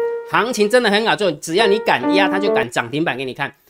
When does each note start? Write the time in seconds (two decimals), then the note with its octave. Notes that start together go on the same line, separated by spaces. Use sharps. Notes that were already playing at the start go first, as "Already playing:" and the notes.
Already playing: A#4
1.59 A#4
2.03 D4
2.46 A3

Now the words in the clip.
行情真的很好做，只要你敢压，它就敢涨停板给你看。